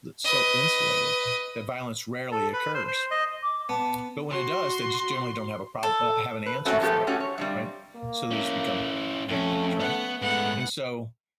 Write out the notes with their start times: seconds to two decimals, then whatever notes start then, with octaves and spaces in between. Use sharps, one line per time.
0.25 B4 D#5
2.32 A4
2.53 B4
2.74 C5
2.88 C5
3.11 D#5
3.43 D6
3.69 B3 A5
4.31 F#4 C6
5.83 A4
6.46 B4
6.65 A3 C4 C#4 F#4
6.80 A2 F3 A3 B3 G4 A4
7.07 A3 C#4 F#4 G4
7.20 C#5
7.38 G2 C3 G3
7.96 A#3
8.31 C#4 E4
9.29 F2 A3 C#4
9.80 B3 F#5
10.22 G#2 A3 B3 F#5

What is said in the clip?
so insulated that violence rarely occurs. But when it does, they just generally don't have a problem, uh, have an answer for it, right? So they just become victims, right? And so